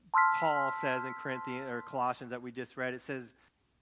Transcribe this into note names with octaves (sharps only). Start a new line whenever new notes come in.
A5 C6 E6 F6 B6